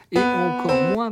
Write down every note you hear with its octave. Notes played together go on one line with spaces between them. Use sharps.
B3
C4